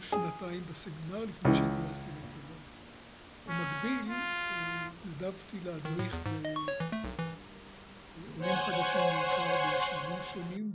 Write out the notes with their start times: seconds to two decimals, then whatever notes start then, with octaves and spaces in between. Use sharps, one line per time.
0.12 G#4
1.45 C#2 E3
3.49 C#4
4.09 F4
5.85 D#3
5.99 A2
6.13 E2
6.26 G#2
6.45 D#5
6.56 C#6
6.68 C#5
6.80 E3
6.92 A3
7.04 B1
7.19 E3
8.38 C5 C#5 F#5 G#5 C6 C#6